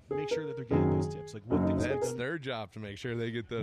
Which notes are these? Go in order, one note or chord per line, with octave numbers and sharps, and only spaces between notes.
G#4
A#4
F#1 F#2 D#3 F#3 G#4
F#1 F#2 F#3 F#4
D#4
D#4
G#4
A#4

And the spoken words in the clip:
to make sure that they're getting those tips? Like what things have you That's done? their job to make sure they get those.